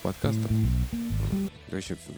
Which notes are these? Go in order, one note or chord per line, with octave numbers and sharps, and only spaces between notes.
A2
A2
B1
A#3
G#1
G3